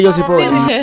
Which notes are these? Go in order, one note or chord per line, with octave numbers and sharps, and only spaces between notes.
D4
C#4
C4
B3
C#3 A#3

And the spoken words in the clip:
Yo sí puedo Sí, venir.